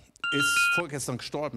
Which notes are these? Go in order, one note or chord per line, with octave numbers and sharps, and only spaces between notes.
F6 F7
G7
F6 F7
F6 D#7